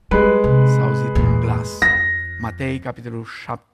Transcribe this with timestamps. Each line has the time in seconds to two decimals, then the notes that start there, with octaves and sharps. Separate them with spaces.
0.11 G3 G#3 B4
0.44 C3
1.15 E2 A#2
1.82 F2 A#6